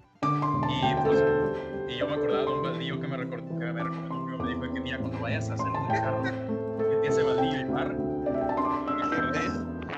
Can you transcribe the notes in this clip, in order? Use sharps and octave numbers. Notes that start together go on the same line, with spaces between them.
D3 D6
C6
E1
A5
D2 G5
G5
A4
D2 C5
C5
G3
G3
D4 D5
A4
G3
C6
E3
C3
C4
E3
C4 D6
C3 C6
E2 D6
C4
A1
A2
A1 C6
A5
A2 G5
C5
C4
A3
A3 A4
C2 A4
C4 G5
D2
D2
C3 D5
E5
G5
A5
D4 C6
D6
C6
D4 E6
E6
G6
E2 E6
E6
E2